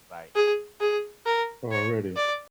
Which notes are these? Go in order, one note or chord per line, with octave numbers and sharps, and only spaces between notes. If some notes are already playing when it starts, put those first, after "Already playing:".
G#4
G#4
A#4
C#5
D5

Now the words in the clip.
Like already.